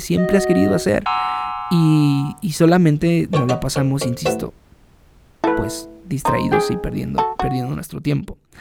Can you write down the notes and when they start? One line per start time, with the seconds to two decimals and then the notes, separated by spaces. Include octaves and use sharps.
0.17 F#4 D#5
1.06 F#5 G#5 A#5 C6 D6 E6
3.34 B1 A#2 C#5 G5
3.49 F#3 D#4 D#5 F#5 B5
3.76 F2
4.02 F2
4.26 A1 F3 B4 E5 F#5
5.44 A3 E4 B4
6.25 D#4 C5
6.52 G#4 G5
7.18 F#4 A4
7.39 F#4